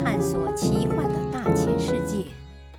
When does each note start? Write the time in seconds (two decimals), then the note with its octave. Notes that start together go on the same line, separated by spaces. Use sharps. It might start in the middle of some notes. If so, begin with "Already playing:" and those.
Already playing: E2 C#3 F3
0.14 G#4
0.19 G4
0.34 G4
0.47 G#4
0.62 D2 C3 F3 G#3 A4
0.75 A4
0.90 A4
1.04 G#4
1.46 E2 C#3 F3 G#3 A4
1.67 A#4
1.88 B4